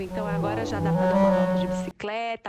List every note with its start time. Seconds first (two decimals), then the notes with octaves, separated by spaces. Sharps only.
0.08 F#3
0.25 E3
0.42 A2
0.60 G2
0.78 E3
0.95 F#3
1.12 G3
1.30 F#3
1.47 F#3
1.65 F#3